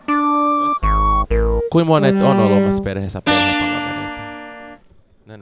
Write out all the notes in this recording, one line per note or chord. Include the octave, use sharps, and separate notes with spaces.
D4 D6
G#1 C#6
A1 A#4
G3
A#3 D4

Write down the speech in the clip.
Kuinka monet on ollut omassa perheessä perhepalavereita? No niin.